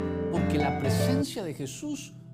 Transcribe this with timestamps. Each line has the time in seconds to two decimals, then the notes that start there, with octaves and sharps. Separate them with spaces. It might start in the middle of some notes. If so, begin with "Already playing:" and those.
Already playing: F2 D3 G3 C4
0.35 F2 D3 G3 C4 F5
0.60 F#5
0.84 G#2 F3 A3 E5
1.00 D5